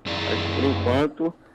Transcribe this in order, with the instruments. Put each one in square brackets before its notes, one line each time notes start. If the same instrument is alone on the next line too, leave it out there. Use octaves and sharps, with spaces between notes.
[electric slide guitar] F#2 E4 G#4 D5 A#5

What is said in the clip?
Mas, por enquanto,